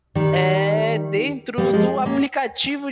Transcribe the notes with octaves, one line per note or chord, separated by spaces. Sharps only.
D#3 G3
G3 A#3
F3 G#3
A#3 C#4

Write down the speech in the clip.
é dentro do aplicativo